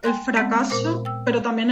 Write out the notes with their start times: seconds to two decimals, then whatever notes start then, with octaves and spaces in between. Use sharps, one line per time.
0.04 G5 G#5 C6 F#6
0.36 G#3 B3 C4 F#5
0.70 A#2 A#4 C5 D6
1.05 G5 E6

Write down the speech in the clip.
el fracaso, pero también